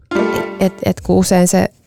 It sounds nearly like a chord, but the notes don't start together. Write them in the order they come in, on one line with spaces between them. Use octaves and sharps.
F4 G3 A3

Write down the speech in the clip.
että et kun usein se